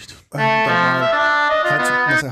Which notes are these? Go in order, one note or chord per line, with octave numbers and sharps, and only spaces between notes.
A3
F3
E5
D4
D#5
F4
B3
D#4